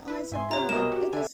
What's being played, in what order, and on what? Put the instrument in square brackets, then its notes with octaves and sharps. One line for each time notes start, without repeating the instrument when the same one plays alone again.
[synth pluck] E4 B4
[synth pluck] G#2 [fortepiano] E5 G#5 C6
[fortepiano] C3 [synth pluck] F4 [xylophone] C#5 A#5
[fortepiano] C2 B2 D#5 [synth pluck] A#4 A#5 [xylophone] E7
[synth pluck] F#4 [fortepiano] G4
[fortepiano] D3 [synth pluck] E5 G#5